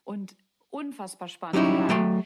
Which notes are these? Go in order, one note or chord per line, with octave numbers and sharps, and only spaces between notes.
F#3 G3 C#4 D#4 E4
F#3 A3 G5 C6